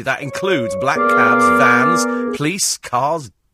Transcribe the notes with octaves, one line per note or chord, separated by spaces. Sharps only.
C#5
B3 G#4 A#4 D5 F5 D6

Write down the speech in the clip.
That includes black cabs, vans, police cars,